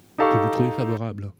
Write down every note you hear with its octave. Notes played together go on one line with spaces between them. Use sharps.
D#4 G4 A4 F5 A5 C#6